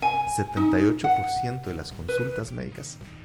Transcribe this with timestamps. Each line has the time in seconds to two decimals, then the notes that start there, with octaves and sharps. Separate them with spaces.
0.02 G#5
0.57 D#4
1.04 F#5
2.08 B4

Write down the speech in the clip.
78% de las consultas médicas